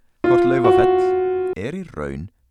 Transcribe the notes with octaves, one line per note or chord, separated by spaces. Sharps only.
F4
F#4